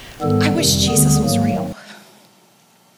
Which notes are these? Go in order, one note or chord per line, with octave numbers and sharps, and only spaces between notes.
G#2 D#3 G3 B3 A4
F2 C3 D#3 G3
D2 D3 G3 B3 G#4
G#2 D#3 F#3 A#3